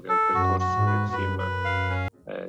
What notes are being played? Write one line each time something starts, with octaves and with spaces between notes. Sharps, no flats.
A4
F#2 F#4
F#4
G#2
B4
F#2 B4
B4
F5
C#4